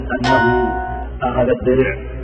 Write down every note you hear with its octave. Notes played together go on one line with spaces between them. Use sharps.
F4 F#4 F#5 A#5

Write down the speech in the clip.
أنه أخذ الدرع.